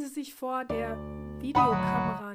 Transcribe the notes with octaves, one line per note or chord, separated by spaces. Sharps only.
D2 D5
G#1 D2 B2 F#5 B5 D#6
F#3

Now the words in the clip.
Sie sich vor der Videokamera